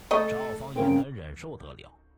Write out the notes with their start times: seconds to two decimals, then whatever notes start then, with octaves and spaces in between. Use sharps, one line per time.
0.11 A3 A4 D#5
0.76 C#3 A#3 C4 G5